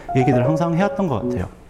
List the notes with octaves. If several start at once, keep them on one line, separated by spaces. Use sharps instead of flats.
F5
F#5
D#5
C#5
C#5
B2